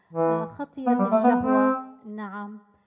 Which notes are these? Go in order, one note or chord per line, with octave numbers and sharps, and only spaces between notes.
E3
B3
G3
A3
B3
C4